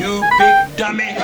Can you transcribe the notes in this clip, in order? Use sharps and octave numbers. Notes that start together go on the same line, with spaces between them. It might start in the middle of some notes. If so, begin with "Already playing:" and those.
G#5
B5
G5